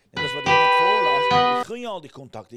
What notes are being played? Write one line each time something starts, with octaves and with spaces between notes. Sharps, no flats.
B4
G4 B4
B3 D#5